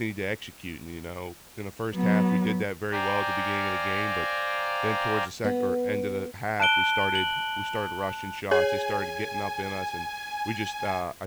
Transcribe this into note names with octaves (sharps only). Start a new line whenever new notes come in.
F#3 B3
C5 D5 F5 G5 G#5 A#5
B3
A5 F#6 D7 G7
F#7
G#4 C#5 G#5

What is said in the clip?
need to execute. And you know, in the first half, we did that very well at the beginning of the game, but then towards the second or end of the half, we started we started rushing shots. They started getting up in us, and we just uh, I